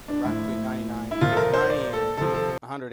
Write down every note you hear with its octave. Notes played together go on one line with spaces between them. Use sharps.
D4
A2 F3 E4
E4
A#2 F3 F4
A4
A#4
C5
D5
A4
C3 F3 A4
A4